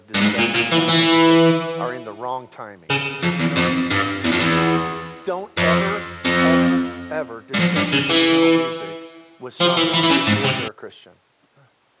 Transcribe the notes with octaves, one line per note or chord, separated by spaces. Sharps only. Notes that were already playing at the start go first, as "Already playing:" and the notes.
G2
G#2
A#2
A#2
E3
E3
C#3
F2
E2
F2
G2
E2
F2
E2
F2
F2
G2
F2
G2
C#3
E3
F3
E3
E3
E3
C#3
G#2
C3